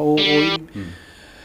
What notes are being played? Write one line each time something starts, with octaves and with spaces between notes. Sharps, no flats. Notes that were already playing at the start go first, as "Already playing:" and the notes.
G3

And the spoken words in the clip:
Og, og,